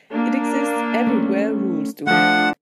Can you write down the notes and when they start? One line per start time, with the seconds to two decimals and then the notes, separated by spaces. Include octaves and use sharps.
0.10 A#3 D4
1.07 A3 C#4
2.07 F3 A3 D4 F#5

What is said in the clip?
it exists everywhere rules do.